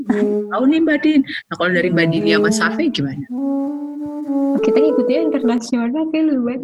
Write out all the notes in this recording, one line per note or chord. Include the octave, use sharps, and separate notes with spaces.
G#3
E3
G#3
A3
B3
C#4
D4
D4
D4
C#4
A4
B4
A4
A4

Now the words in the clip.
tahu nih Mbak Din. Nah kalau dari Mbak Dini sama Safi gimana? Kita ngikutinnya internasional kayak lu banget.